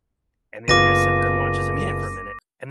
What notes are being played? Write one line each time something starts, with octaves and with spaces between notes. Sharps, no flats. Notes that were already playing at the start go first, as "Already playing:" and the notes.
F#1 B3 F4 D6 A#6 D#7